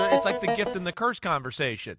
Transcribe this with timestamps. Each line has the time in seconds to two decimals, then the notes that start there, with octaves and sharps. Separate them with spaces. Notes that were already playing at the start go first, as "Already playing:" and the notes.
Already playing: A#4 E5 B5
0.11 C#4
0.30 B3
0.48 A#3
0.66 B3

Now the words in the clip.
are- It's like the gift and the curse conversation.